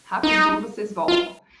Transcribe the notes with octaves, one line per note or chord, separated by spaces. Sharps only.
D#4
F4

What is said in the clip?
Rapidinho vocês voltam.